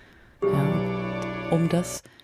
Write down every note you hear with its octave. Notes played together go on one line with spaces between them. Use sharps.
B1 D4 E4 G4 C#5 D5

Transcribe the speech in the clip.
Ja, und um das